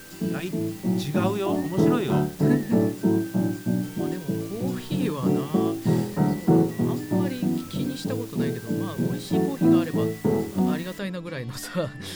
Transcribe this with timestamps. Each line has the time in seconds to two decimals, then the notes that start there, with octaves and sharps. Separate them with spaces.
0.20 F#2 E3 A3
0.52 A2 E3 A3 E4
0.83 B1 A2 F#3
1.14 A1 A2 F#3
1.46 F#2 F#3 D4 F#4
1.77 E1 E2 D3 A3 E4
2.09 D2 D3 F#3
2.40 E1 D2 D3 A3 E4
2.71 B1 A2 A3 D4
3.03 A1 A2 F#3 A3 E4
3.34 B1 A2 E3 D4
3.65 B1 B2 F#3 D4
3.96 E2 E3 D4 F#4
4.28 A1 A2 E3 A3
4.59 B1 B2 B3
4.91 F#1 F#2 D3
5.22 F#1 F#2 D3 A3 F#4
5.54 A1 A2 A3 F#4
5.85 E1 E2 B2
6.16 E1 D2 D3 F#3
6.47 F#1 E2 E3 A3 F#4
6.79 E2 B2 B3
7.10 B1 A2 F#3 D4
7.42 F#2 E3 B3
7.73 F#1 F#2 D3
8.04 A1 A2 A3
8.35 E2 B2 A3
8.67 A2 E3 A3 D4
8.98 F#1 E2 B2
9.30 F#2 E3 A3 F#4
9.61 A1 A2 E3 B3 E4
9.93 A2 E3 A3
10.24 E1 E2 E3 A3
10.55 F#2 F#3 B3